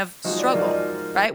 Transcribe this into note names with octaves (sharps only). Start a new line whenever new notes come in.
F3 G#3 D#4 F#4 D#5
D5
F3 G#3 D#4 F#4 A#4